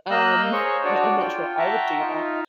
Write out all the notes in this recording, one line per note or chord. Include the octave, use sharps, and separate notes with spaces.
A#3 D#5 F5 E6 F#6 G6
G#4 C5 C#5 C#6
D4 F#4 C#5 D5
F4 G5
E5 F#5 G5 A5 A#5 C#6
D#4 F4